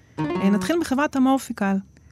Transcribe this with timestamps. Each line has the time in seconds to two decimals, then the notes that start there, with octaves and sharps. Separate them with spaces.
0.19 D#3
0.24 D4
0.30 F4
0.35 F#3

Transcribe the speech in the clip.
נתחיל מחברת המורפיקל.